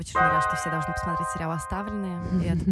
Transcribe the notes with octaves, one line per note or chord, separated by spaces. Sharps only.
C5 D#5 F#5 G5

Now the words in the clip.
очередной раз, что все должны посмотреть сериал «Оставленные». И это